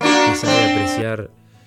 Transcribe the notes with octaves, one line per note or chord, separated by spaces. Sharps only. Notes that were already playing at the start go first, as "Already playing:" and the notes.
A#3 D4 F#4
C4 D4